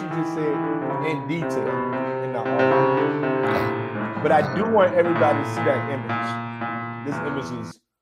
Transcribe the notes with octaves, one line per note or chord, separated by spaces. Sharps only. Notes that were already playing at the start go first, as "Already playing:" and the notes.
Already playing: D#3
E3
E3
D#3
E3
D3
C3
C#3
C3
B2
C3
C3
C3
C#3
D3
C3
A#2
A2
G#2
A2
F2
F#2
G2
G#2
A2
A#2
A2
A#2
A#2
A#2
A#2
E2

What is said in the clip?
you just said in detail in that article. Okay. But I do want everybody to see that image. This image is